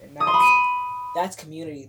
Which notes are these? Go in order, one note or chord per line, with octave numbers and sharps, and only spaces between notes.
D#6
C6
B5
D#7